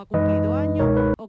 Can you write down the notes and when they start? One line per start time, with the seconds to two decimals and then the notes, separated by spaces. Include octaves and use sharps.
0.13 F#2 E3 G#3 D#4 B4 D#5
0.79 C#2 B2 G#3 D#4 A#4 C#5
0.97 B4